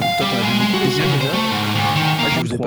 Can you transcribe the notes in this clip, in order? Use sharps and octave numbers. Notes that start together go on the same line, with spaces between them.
F5
G3
G#3
G#3
F#4
C#3
C5
A3
G#2
D2
D#3
A#3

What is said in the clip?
Toi, t'en as vu beaucoup des Donc, séries déjà? Ah, je vous ai 33.